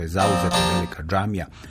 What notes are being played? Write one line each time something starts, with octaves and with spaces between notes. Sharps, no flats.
A#2 F3 C4
F3 A#3 D4 G4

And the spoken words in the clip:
je zauzeta velika džamija,